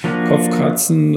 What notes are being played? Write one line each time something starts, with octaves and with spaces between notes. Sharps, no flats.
F3 A#3 D4 F#4 A#4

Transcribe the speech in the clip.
Kopfkratzen.